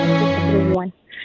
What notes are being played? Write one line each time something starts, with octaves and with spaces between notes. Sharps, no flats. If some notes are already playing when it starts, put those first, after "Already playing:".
Already playing: G#2 E3 C#4
F#2 E3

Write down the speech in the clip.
just a pretty one.